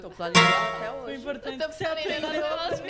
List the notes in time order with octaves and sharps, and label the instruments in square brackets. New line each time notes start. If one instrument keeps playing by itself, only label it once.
[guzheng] A#4 C#5 E5 F5 A#5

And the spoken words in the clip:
Tô planilhando até certo. O hoje. importante é que você até hoje.